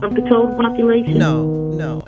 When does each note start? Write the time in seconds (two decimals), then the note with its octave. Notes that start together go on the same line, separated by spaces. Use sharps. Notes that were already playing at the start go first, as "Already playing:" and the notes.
0.11 B3
1.07 D#3